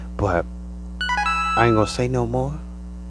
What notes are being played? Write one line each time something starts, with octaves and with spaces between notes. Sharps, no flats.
F#6
B5
G#5
E6